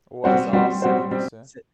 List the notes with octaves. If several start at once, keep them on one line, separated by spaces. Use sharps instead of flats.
G3 C4 F#4 C5
G3 C4 F#4 C5
G3 C4 F#4 C5
G3 C4